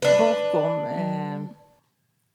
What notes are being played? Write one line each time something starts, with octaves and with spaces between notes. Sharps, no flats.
D4 B4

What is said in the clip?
bakom eh,